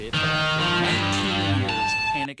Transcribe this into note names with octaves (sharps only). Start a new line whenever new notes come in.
D#3
F3
G2
A5